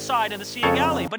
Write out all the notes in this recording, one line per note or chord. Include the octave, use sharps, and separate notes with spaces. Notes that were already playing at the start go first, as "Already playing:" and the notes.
Already playing: G#1
F2 C#3 A4 C#5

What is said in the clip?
side of the Sea of Galilee, but